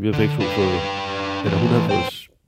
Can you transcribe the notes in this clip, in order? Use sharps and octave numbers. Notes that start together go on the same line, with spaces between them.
D3
D4 B4
A2 E3
C5 G5